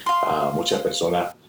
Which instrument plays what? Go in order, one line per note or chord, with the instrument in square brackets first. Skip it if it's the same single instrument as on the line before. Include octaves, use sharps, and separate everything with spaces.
[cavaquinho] F5 C6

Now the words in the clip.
Uh, muchas personas